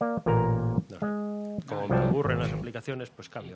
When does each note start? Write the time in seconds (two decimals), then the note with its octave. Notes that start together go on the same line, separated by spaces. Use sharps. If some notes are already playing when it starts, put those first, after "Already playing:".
0.01 A#3 D5
0.26 A1 A#2 A#3 A#4 A#5
1.02 G#3 D#5
1.90 C2 F3 F#3 D5 G5 A5
2.25 G#1